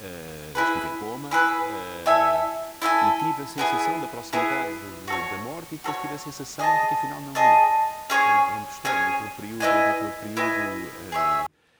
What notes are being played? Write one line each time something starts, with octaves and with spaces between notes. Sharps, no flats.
E4 G#4 B4
E4 G#4 B4
E4 A4 E5 G#5
E4 A4 E5 G#5
B3 E4 G#4
B3 E4 G#4
F#4 A4 C#5
F#4 A4 C#5
G#4 D#5 A5
G#4 D#5 A5
C#4 G#4 C#5 G#5
C#4 G#4 C#5 G#5
E4 B4 D#5 G#5
E4 B4 D#5 G#5
G#4 C#5 E5